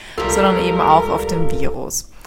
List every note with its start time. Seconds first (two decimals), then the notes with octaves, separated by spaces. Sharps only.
0.18 C#2 G3 F4 A4 A#4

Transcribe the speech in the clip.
sondern eben auch auf den Virus.